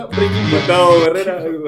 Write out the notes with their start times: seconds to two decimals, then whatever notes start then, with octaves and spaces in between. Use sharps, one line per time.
0.13 F#2
0.32 G#2
0.43 D#3
0.52 C#3
0.90 C#3